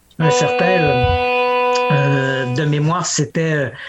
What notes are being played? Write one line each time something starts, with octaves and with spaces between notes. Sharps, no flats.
B3 B4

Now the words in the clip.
un certain euh, euh, de mémoire, c'était